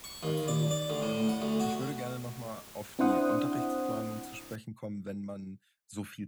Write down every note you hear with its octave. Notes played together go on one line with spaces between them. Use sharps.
C#6
D#2
D5
D5
D2
A2
F#5
D2
F#4
C4 D4 E4 C5 F#5 D#6